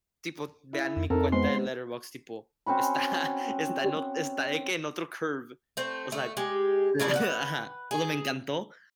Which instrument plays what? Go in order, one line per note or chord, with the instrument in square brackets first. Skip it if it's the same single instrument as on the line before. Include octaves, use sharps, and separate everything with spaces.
[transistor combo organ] E4
[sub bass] F2
[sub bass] F2 [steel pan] C4 D#4 [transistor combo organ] A4 A#4
[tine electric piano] G#3 C5 [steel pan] B3 [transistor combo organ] C6
[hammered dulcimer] C4 C#4 F#4 B5
[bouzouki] A3 C4
A3
G#3 G4
C#3 A3 E4 D5
B4 F#5
G#4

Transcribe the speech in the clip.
tipo, vean mi cuenta de Letterboxd, tipo, está, está, en está de que en otro curve, o sea, ajá, o sea, me encantó,